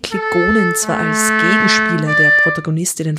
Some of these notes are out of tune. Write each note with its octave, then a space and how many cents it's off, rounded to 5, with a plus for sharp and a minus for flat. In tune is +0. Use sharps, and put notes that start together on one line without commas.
A4 -10
A3 -20
D5 +10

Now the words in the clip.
Klingonen zwar als Gegenspieler der Protagonistinnen